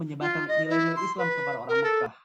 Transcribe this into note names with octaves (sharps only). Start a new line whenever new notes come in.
F4
D#5
E4
C6
B4
A#4
A4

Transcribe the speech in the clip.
menyebarkan nilai-nilai Islam kepada orang Mekah